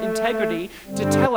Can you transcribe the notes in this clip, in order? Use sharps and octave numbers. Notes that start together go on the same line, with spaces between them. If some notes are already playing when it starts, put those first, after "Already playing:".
Already playing: A3
G2 D3 G3 C4